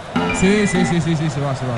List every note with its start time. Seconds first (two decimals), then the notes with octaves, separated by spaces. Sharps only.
0.16 F2
0.29 D7
0.46 G#6
0.58 B6
0.75 D#2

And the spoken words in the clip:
Sí, sí, sí, sí, sí, se va, se va.